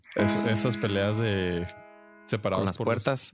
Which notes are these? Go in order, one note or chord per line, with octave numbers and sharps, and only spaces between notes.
G#3 E4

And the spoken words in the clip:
esas peleas de separados Con las por puertas.